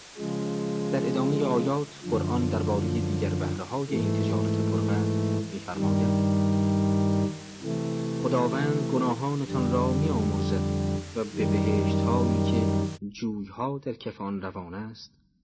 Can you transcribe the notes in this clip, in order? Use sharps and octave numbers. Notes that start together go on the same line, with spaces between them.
C#3 F3 G#3
F#2 D3 F3
G#2 E3 A3
G2 D#3 G3
C3 E3 A3
F2 D3 G3
F#2 D#3 G3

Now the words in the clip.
در ادامه آیات قرآن درباره دیگر بهرههای این تجارت پرقدر می‌فرماید خداوند گناهانتان را می آمرزد و به بهشت هایی که جویها در کف روان است